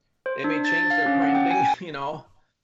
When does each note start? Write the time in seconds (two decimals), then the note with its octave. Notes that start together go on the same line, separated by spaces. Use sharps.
0.26 C5
0.44 D4
0.65 A6
0.90 F5
1.06 C#4
1.22 F#5
1.35 G5
1.51 G#5